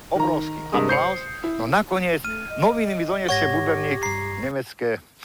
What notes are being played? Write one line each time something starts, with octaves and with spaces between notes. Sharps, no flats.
D#3 A#5
G2 C3 G#3 A#4 D#6
C5 G6 C7 C#7
E4
A3 F6 D#7
D#5
G#2 G4 C#5 F#5 C#6 G#6 A#6
G2 A#5 C7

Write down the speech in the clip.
obrovský aplaus. No nakoniec noviny mi donesie buberník nemecké